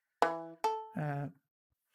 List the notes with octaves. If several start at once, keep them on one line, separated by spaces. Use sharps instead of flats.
E3
A4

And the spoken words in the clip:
Uh,